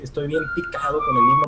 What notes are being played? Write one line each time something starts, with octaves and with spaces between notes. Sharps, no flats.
F#6
F6
D#6
D6
C#6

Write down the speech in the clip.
estoy bien picado con el libro,